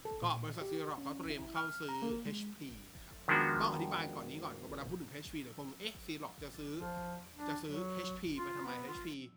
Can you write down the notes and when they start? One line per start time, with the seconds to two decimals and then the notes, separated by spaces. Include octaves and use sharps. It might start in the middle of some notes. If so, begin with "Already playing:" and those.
0.05 A4
0.22 A#2
0.61 G4
0.98 C#4
1.30 E4
1.56 F6
1.89 A#5
2.02 A#3
2.26 G#3
3.28 D#3 F3 G#3 B3 D4 F#4
6.77 F3
7.35 D4
7.65 F#3
8.38 F4
8.64 B3
8.88 F4